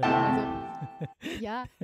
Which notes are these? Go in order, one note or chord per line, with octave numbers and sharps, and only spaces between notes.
C3 E3 A3 G5 A5